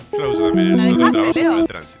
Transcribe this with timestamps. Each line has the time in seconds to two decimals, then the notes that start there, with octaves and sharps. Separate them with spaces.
0.13 G#4
0.34 E4
0.54 F#3
0.74 B3
0.95 E4
1.15 E4
1.36 E4